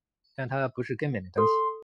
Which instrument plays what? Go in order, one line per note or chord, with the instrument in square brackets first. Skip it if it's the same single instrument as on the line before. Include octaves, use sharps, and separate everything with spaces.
[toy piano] A4 [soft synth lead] C6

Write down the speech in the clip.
但它不是根本的东西。